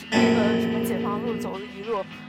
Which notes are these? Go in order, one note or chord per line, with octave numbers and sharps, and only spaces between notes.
A#1 F#2 A3